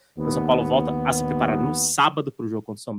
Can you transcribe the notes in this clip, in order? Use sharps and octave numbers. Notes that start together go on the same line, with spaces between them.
D#2 B3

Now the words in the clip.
Então, São Paulo volta a se preparar no sábado para o jogo contra o São